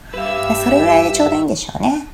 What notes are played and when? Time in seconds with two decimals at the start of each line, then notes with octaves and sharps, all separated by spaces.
0.14 G2 G4 B4 E5 F5 E6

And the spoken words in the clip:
それぐらいでちょうどいいんでしょうね。